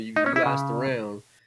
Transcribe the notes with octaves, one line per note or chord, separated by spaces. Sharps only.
D#4
C#4
E4
C#3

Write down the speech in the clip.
If you asked around,